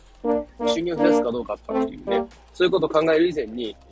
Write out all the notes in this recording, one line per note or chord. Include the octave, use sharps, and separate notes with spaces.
A#3 D4
A#3 D4
A#3 D4
A3 C4
G3 A#3